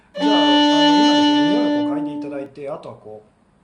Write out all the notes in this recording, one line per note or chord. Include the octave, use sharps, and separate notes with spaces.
D4 D5